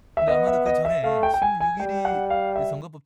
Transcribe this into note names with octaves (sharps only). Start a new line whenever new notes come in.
E5
B3 D#5
E5
D#5
E5
A3 F5
G5
G5
G#5
G#5
G3 G5
F#5
F5
E5